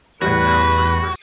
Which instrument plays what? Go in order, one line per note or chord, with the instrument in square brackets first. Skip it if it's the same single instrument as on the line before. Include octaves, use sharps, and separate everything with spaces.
[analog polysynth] E2 [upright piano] A2 G3 [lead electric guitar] F#4 [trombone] B4